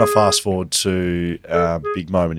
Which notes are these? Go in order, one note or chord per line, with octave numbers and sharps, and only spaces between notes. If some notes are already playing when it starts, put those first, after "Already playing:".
Already playing: G#4
A4
G#4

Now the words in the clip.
to fast forward to a big moment